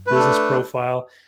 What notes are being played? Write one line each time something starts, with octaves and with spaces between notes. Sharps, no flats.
A3 D4 A4 B4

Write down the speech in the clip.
business profile